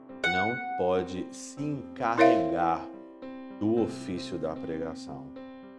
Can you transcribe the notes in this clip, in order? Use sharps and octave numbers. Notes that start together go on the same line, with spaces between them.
F#5
E4 A#4 C#5 E5 F5